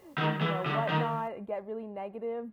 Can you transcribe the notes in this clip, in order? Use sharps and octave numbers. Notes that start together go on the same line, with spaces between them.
D#3
E3
D3
D#3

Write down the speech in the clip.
you know whatnot, get really negative.